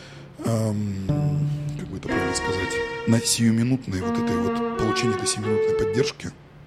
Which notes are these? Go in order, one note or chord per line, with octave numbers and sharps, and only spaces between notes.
D3
C4 E4 F#4 A#4
A#3
F#4
A4